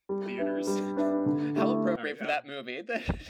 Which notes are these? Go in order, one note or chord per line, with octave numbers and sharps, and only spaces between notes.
G3
D4 B4 E5
G3
D4 B4 E5
D3
A3 E4 G4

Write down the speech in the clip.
theaters. How appropriate Alright, for uh, that movie that